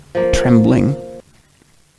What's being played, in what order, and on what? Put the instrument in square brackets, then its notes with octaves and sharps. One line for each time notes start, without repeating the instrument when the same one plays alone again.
[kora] F3 A#3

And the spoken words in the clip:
trembling.